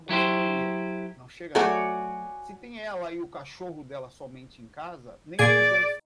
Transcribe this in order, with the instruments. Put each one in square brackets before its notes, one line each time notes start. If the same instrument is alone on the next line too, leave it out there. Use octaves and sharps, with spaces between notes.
[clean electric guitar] F#3 E4 G4 C5
[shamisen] F#3 A3 G#4 [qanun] F#4 C#5 D5 [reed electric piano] G#5
[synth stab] A#2 G#4 G#6 [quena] D5